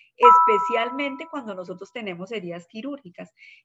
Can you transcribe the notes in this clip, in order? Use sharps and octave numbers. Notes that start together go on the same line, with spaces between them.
B5 E6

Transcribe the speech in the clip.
especialmente cuando nosotros tenemos heridas quirúrgicas